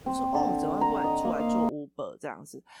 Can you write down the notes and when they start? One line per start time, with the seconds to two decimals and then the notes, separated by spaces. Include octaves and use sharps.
0.06 C4
0.34 D3
0.81 A#5
1.04 D#5
1.25 A#3
1.40 F5